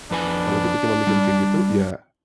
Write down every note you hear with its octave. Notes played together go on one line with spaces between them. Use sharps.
F2 D4 B4 G#5
G3